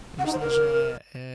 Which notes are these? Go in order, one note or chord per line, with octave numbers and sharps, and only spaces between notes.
F#5
D#4
C5
A#4